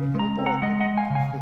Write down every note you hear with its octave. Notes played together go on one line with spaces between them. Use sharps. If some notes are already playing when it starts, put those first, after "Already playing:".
Already playing: C#3
G#3 A#5
C4
F#5 A#5
G#3 D#5 F#5
D#5 F#5
G#3
F5 G#5
C#3
F5 G#5